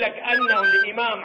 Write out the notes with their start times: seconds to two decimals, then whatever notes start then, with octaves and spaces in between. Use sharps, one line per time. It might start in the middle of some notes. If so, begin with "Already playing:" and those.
0.33 G#6
0.40 D#6
0.47 G6
0.55 E6
0.62 G6